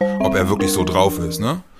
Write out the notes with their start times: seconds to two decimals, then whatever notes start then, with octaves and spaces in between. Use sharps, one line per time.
0.01 G3 C5
0.20 C4 E5
0.40 G3
0.59 D4 A#4
0.79 F3
0.99 D4
1.18 E3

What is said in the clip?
ob er wirklich so drauf ist, ne?